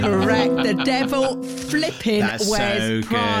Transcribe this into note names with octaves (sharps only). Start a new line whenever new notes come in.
E3 F#3 B3 C4 D5 E5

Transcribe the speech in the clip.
Correct. The devil flipping That's wears so Prada.